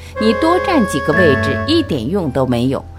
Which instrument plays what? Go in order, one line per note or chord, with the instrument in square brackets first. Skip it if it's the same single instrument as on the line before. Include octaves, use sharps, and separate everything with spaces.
[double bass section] G#3 [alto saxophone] C5 [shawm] C#5
[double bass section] G2 [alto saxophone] A3 [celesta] G#6 A6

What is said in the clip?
你多占几个位置一点用都没有，